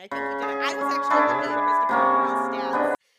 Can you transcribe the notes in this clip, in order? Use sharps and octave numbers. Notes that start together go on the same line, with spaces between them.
C#3
G#4
C#4
D4 E4 G#4 A5
C3 A#3 C#4
B3 D4 D#5